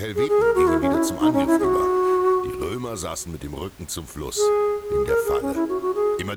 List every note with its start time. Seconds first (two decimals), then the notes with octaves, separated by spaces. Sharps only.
0.15 G#4
0.29 G#4
0.42 A#4
0.55 F#4
0.68 E4
0.82 C#4
0.94 E4
1.20 D#4
1.34 C#4
1.47 E4
1.60 G#4
1.64 F#4
4.37 G#4
4.90 G#4
5.07 A#4
5.25 G#4
5.42 C#4
5.55 E4
5.69 F#4
5.82 F#4
5.95 G#4